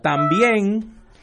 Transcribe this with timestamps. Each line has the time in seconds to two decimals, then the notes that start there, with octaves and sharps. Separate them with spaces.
0.15 E5